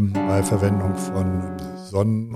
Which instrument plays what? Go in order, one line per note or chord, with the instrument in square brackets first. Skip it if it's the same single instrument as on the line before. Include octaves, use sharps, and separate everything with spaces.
[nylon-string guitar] C#3 G3 D4 [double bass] F#3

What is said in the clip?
bei Verwendung von Sonnen-